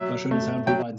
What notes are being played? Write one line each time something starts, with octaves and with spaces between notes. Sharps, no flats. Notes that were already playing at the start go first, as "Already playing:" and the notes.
Already playing: F#3 E5
A3
F#3 G5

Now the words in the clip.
was Schönes hören von beiden